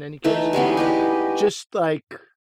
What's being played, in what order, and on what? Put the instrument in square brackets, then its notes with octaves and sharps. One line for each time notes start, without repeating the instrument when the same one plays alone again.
[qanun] E3 A3 D#4
G3 G#3 B3 C#4
G4 B4 D#5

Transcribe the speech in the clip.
any case. Just like